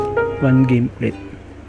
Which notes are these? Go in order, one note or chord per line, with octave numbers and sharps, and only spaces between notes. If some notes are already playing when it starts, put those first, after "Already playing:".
Already playing: F2 C3 G#4
A#4